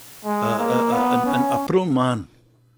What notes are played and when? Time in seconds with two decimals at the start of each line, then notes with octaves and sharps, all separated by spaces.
0.25 G#3
0.59 A#3
0.92 B3
1.26 C#4